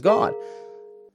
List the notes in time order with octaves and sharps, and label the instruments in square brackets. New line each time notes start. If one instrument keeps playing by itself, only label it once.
[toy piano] G#4 A#4 F5 A#5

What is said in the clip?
God.